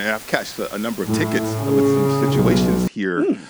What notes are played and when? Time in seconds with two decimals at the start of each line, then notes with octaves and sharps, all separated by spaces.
1.04 A2
1.58 C#3
2.32 B1